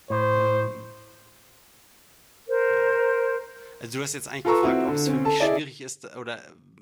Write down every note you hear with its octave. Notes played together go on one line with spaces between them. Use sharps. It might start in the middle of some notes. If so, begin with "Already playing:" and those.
A2 C5
A#4 C5
F4 A4 B4 A#5 C#6 E6
C4 E4 F#4
D3
C4 C#4
A4 A5
E4 G#4 D5 D#5